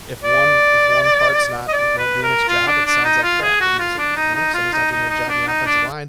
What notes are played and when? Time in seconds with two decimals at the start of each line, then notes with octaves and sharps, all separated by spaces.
0.24 D5
1.68 D#5
1.73 D5
1.98 B4
2.23 A#4
2.48 F4
2.67 D4
2.85 D4
3.04 D#4
3.23 F4
3.42 G#4
3.61 F#4
3.79 F4
3.98 D4
4.16 D#4
4.35 D#4
4.54 F4
4.73 D#4
4.92 D#4
5.10 D#4
5.28 D4
5.47 D#4
5.66 D4